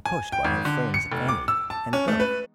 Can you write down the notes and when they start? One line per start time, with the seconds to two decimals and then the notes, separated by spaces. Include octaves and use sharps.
0.05 G#5
0.32 G5
0.44 G#1
0.65 D3
0.94 C#7
1.12 F1
1.28 D6
1.48 E6
1.70 A5
1.93 C#4
2.08 A3
2.20 B4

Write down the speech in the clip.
pushed by her friends Annie and Bill.